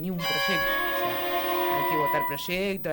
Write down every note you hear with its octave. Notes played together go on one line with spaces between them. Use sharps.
C#5 G5 B5 C6
C#4 D#4 F4
B5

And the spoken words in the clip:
ni un proyecto, o sea, hay que votar proyectos,